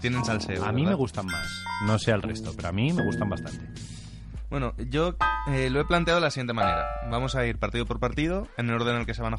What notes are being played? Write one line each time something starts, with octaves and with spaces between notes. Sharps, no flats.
D#1 A3 A#5 C#6
G4
F6 G6 C7
A#5 B5
A2
E2 A#2 G#6
A5 B5 D#6 G6
D5 F5 F#5 G#5 E6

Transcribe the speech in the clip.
tienen salseo, A mí ¿verdad? me gustan más. No sé al resto, pero a mí me gustan bastante. Bueno, yo eh, lo he planteado de la siguiente manera. Vamos a ir partido por partido, en el orden en el que se van a